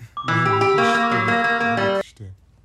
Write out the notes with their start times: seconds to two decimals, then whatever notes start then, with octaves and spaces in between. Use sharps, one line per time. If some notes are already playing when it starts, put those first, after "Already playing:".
0.17 D6
0.28 E3 E6
0.45 G4
0.53 B5
0.61 G4
0.78 A#3 C#6
0.95 A#3
1.03 D6
1.11 F#3
1.28 A#3
1.44 A#3
1.60 A#3
1.77 G3